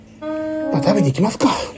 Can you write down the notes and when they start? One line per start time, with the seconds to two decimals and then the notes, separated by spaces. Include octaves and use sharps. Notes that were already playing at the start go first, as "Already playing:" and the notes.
0.22 D#4
0.63 C#4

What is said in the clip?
まあ食べに行きますか